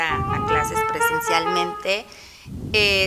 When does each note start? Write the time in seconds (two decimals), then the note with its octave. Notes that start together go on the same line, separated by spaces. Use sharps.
0.10 G4
0.29 G#4
0.48 A4
0.75 A4
1.00 A#4
1.26 A4
1.45 G#4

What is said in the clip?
a, a clases presencialmente. Eh,